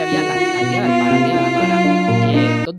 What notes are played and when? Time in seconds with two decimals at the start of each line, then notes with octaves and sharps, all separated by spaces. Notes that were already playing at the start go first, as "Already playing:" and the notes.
Already playing: F#4
0.12 D#3
0.35 F4
0.61 B2
0.85 B3 F4
1.10 C3
1.34 E4 F4
1.59 F#3
1.84 D4
2.08 A#2
2.33 D4 D#4